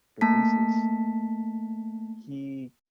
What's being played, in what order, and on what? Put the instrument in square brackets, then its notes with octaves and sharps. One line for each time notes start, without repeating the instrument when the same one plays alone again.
[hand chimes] A3 A#3 A5 B6